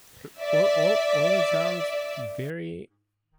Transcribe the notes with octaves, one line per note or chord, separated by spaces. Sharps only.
D5 E5